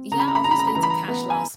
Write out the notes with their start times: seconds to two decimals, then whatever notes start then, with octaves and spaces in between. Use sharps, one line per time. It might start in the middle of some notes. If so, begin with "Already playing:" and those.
Already playing: C4
0.12 C#3 A#5
0.20 B5
0.28 A#5
0.35 B5
0.44 C#3 A#5
0.51 B5
0.59 A#5
0.67 B5
0.75 E3 A#5
0.83 B5
0.90 A#5
1.08 B3
1.30 G#5